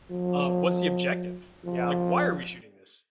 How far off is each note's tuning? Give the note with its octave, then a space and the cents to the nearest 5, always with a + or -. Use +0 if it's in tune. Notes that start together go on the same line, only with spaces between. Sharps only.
F3 +40
F3 +15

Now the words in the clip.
uh, what's the objective? Yeah. Like, why are we shooting this?